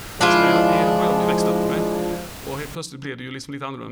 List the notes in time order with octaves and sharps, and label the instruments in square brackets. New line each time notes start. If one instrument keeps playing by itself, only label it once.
[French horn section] F3 G#3 [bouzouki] D4 E4 F4